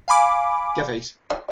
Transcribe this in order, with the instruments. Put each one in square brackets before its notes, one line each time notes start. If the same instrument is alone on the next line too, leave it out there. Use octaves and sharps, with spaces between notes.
[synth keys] F5 G#5 B5 D6